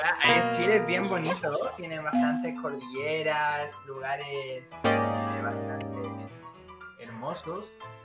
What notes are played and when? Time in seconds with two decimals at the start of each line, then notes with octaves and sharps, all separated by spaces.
0.24 B2 A#3
2.13 B3 F5
4.84 G#2 A#3 C#4 G4 D5 D#5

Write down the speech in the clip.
ah, es Chile es bien bonito. Tiene bastantes cordilleras, lugares eh, bastante hermosos.